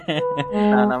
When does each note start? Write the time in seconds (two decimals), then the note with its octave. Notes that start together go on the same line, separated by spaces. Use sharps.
0.17 B4
0.52 G#3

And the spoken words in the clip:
No, no